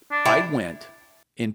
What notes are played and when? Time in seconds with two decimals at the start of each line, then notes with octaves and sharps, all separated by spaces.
0.11 D4
0.26 E4 G4